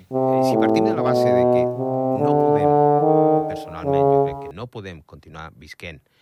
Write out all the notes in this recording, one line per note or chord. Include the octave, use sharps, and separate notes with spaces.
C3
A2
B2
C3
D3
D3
D#3
C#3